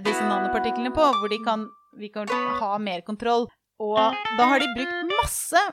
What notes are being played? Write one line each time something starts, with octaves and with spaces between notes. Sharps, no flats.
B3 E4 F#4 F#5
D6
B3 B4 C#5
C4
G#4
A4
D#4
F5
F4
D5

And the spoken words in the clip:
disse nanopartiklene på, hvor de kan, vi kan ha mer kontroll. Og da har de brukt masse